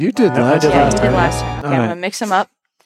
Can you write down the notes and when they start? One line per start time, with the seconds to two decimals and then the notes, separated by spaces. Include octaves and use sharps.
0.15 B3 D4
0.62 A#1 G#2 B2 F#3 G#3 A3
1.09 D#2 B3 G#5 A#5 D6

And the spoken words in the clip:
You did No, I last did yeah, last you time, did last time. Okay, All I'm gonna mix them up.